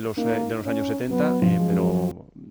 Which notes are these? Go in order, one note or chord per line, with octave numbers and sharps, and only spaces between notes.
A#3 D#4
C#4
F#3 B3
F3
G#3
F#3